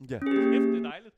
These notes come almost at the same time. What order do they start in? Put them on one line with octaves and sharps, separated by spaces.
C#4 G#4 G4 A#3